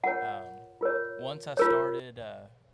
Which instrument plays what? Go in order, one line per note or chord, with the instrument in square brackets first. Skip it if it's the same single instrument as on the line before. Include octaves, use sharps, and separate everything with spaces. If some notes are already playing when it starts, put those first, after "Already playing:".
[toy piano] F4 A#4 C#5 F#5
F4 A#4 C#5
F4 A#4 C#5